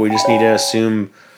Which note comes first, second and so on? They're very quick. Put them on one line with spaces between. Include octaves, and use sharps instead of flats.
G5 B5 E5 C#5 G#5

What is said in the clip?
We just need to assume